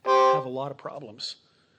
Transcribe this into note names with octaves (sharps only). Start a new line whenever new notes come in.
G4 C5